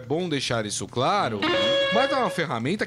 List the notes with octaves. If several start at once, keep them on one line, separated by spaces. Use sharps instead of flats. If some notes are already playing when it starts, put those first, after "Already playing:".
D#4
F4
C#5